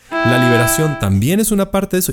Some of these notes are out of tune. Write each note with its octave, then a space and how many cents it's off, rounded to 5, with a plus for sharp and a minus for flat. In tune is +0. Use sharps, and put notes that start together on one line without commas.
E4 +0 G5 +0